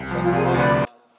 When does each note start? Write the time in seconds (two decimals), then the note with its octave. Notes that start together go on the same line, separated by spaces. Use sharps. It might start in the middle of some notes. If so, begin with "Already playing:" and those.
Already playing: C2
0.11 F3
0.21 F4
0.33 C3 G#4
0.44 C5
0.54 D2 B4 D5